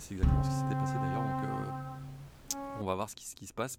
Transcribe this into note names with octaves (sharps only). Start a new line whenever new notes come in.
C#3 C4
C#4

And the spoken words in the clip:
C'est exactement ce qui s'était passé d'ailleurs. Donc, euh, on va voir ce qui, ce qui se passe.